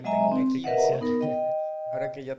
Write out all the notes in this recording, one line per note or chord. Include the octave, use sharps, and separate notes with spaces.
F#3 G#3 D#5 E5 G#5 A#5
C4
A#4 B4 D#5 E5 F#5
B3 D#4 A#4
D#5 G5